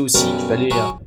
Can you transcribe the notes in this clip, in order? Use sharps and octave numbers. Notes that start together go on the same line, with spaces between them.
B1 F#2 C#3 G3 A#4
F#3 F#4 G#4 A#4 C#5